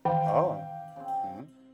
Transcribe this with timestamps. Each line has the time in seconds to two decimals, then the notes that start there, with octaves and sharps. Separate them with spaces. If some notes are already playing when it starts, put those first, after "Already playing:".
0.05 D#3 E3 G4 F5 G5
0.96 C#3 C4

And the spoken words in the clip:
Oh. Hm.